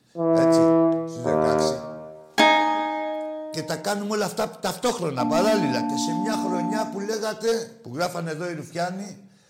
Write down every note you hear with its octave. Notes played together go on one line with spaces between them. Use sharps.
E3
D#2
D#4 G#5
A#3 D4